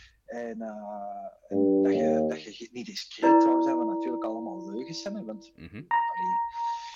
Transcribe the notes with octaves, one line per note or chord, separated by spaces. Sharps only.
G2
D#2
E4 B4 D5 A#5
A#5